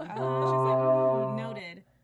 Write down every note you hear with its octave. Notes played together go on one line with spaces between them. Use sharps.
C3